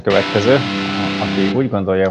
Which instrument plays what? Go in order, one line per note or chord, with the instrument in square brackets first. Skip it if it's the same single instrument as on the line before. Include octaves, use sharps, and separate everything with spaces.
[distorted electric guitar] G2 E3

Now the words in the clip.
következő. A, aki úgy gondolja,